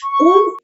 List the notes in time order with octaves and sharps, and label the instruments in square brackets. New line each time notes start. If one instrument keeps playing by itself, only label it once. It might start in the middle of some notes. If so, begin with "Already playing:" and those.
[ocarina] C#6